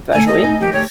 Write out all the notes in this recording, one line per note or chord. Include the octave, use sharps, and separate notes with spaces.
A3 G#5 A#5
D#5
D#4 G#5
F3 A#3 G4
D2 C#5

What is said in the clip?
pas jouer.